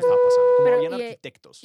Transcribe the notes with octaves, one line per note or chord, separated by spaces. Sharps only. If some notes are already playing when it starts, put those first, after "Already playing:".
B4